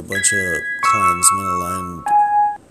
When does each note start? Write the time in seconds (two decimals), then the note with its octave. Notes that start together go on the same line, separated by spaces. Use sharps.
0.12 G#6 B6
0.83 C#6 E6
2.06 G#5